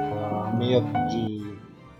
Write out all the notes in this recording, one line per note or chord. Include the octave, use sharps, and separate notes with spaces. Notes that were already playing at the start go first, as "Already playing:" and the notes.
Already playing: D3 G#3 F#5
G#2
F#3
A2
D3
E2 F#5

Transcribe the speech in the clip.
a meia de